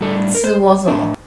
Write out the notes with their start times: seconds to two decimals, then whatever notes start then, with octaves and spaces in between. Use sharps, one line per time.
0.01 A2 G3 D4 A4
0.35 A#4
0.44 C5
0.88 A2 G3 D4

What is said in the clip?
吃播什么？